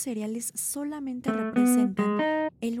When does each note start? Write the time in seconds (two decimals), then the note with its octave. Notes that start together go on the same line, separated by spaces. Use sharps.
1.28 A3
1.56 B3
1.99 G#3
2.19 D#4